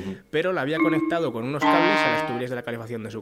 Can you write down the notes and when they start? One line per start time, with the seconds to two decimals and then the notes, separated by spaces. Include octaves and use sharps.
0.77 D#4 E4
1.62 D#3 D4 A5 C6